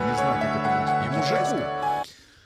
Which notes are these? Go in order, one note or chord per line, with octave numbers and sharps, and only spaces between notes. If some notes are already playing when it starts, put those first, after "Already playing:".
Already playing: D2 D3 A3 B4 F#5 G#5
C#5
E5
F#5
F#5
C#5
C#5
D5
G#5